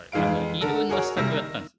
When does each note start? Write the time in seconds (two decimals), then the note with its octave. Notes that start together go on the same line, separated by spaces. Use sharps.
0.12 F2 E3 G#3 F5 D7
0.61 D3 A4 A#4 E6
0.89 F#4 G#4 A#4 C#5
1.17 C3 G3 E4 A#4 E6 A#6
1.37 D#3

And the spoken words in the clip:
あの、いろんな施策をやったんです。